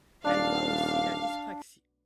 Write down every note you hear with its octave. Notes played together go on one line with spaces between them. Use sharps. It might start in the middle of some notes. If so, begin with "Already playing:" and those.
D#1 D4 D5 F5